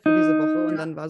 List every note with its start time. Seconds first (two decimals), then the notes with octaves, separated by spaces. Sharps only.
0.06 D#4